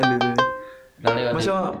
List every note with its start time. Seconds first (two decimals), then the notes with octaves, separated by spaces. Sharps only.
0.03 G4
0.21 G4
0.38 C5
1.07 A#4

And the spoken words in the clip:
gitu. Udah lewat. Masa